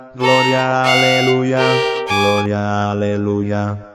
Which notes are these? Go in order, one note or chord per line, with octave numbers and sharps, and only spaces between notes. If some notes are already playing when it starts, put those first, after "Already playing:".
A4 A#5
F5 F#5
G4 A#4
G#5 D6